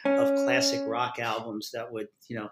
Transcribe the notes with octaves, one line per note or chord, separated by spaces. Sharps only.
C#4